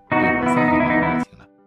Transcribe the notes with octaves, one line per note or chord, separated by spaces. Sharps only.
B3 D#4 F#4
D#4 F#4
E3
B3 E4
B3 D#4
D#4
E3
E4
B3 D#4
B3 E4